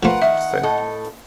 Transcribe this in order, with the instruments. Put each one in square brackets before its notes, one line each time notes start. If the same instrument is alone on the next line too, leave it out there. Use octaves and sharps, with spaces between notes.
[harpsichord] F3 A3 [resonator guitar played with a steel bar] F4 A#4 B4 [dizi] F#5
[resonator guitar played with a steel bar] D#3 [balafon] E5
[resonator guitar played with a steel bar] A2 A4 D#5